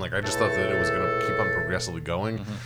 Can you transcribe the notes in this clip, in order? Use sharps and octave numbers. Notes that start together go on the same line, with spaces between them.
C#2 A2 A3 A4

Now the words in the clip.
Like I just thought that it was gonna keep on progressively going, Mm-hmm.